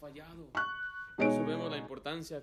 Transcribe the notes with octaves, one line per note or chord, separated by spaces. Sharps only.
C#6 F#6
B2 G#3 D#4 C#5 G#5 D7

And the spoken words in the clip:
fallado. Por eso vemos la importancia